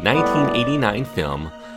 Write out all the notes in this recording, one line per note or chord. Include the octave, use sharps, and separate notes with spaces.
A2 G3 B3 E4 D5